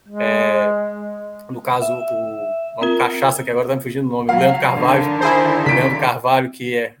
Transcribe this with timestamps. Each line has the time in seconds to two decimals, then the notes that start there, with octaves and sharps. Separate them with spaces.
0.08 G#3
1.82 E5
2.81 C4 F4 A#4
4.29 F#3 F5
4.76 D3 D#3 D4
5.21 E4 G#4 C5
5.66 C#3 B6 D7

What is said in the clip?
é, no caso, o, o Cachaça, que agora está me fugindo o nome, o Leandro Carvalho. O Leandro Carvalho, que é.